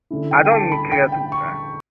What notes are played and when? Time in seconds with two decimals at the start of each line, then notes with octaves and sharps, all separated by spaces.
0.10 D3 A3 C#4 E4
0.31 G5
0.45 G5
0.52 A5
0.72 B5
0.92 G5
1.12 G5
1.32 C#6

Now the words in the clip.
ad ogni creatura